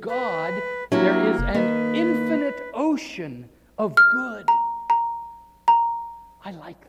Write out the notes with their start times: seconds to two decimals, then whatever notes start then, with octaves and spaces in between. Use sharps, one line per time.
0.08 B4
0.92 F#3 A#3 D4 E4 G4
1.39 F#1
1.55 D#3 A#3 B4
3.97 F6
4.48 A#5
4.90 A#5
5.68 A#5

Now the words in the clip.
God, there is an infinite ocean of good. I like